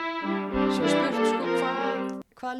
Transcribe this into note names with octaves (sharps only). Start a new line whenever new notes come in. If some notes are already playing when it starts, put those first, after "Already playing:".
Already playing: E4
G3 D4
G3 C4 D4
E3 G3 D4 E4
G3 A#3 D4 A4
F3 C4 A#4
C4
G3